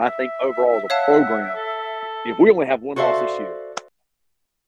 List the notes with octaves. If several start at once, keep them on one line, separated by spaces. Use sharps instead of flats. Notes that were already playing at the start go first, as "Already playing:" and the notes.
E5
C#5 F5 F#5 A5
A4
F#4 A4 C5 D5 E5 F5